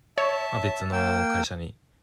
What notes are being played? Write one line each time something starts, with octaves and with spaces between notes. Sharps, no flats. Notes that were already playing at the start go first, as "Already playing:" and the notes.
C#5 E5 A5
A#3 G5 E6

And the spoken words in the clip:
ま、別の会社に